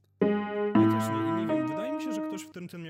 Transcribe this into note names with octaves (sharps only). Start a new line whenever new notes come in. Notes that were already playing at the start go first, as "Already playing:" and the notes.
G#3
A2
D#4